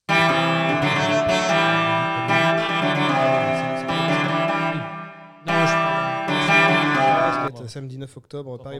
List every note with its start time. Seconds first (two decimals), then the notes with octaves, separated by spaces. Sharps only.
0.09 E3 G3
0.29 C3 E3
0.69 D3
0.82 D3 F#3
0.95 F#3 A3
1.09 A3
1.29 F#3 A3
1.42 F#3
1.49 E3 G3
2.28 E3 G3
2.57 A3
2.69 E3 G3
2.82 D3 F#3
2.95 D3 F#3
3.09 C3 E3
3.88 E3 G3
4.08 D3 F#3
4.24 F#3
4.28 E3 G3
4.48 E3 G3
5.48 E3 G3
6.28 D3 F#3
6.48 E3 G3
6.68 D3 F#3
6.81 D3
6.94 C3
7.08 B2